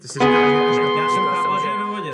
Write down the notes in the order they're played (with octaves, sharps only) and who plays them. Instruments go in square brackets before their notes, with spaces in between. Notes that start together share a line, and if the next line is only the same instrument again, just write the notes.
[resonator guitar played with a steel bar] B3 G#4 [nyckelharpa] C6